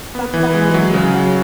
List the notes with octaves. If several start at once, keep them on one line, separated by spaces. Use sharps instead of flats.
B3
E3
G#3
F#3
C#3
F#3